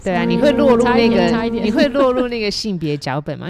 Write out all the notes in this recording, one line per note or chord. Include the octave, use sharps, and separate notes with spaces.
C#2 A#3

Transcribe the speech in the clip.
对啊，你会落入那个，你会落入那个性别脚本吗？